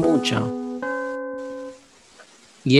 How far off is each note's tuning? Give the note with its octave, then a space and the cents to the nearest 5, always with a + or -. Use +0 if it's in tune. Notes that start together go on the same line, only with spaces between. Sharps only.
B3 +20 G#4 -10 B4 +10
C#4 +0 C5 -35